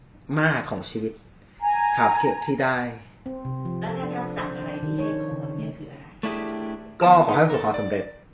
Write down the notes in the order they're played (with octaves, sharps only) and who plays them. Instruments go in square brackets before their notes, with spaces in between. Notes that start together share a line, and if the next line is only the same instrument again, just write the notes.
[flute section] G#5 A#5
[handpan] C4
C3
F3
A4
D4
C5
D4
D#3
C#5
C#3
A3
[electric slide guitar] A3 D4 E4 G4 G#4
D#3 B3 E4 G5 A5
D#4 B4
A4 A#4
D5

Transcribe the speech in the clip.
มากของชีวิตครับที่ที่ได้แล้วท่านรับสั่งอะไรที่ให้พรเนี่ยคืออะไรก็ขอให้ประสบความสำเร็จ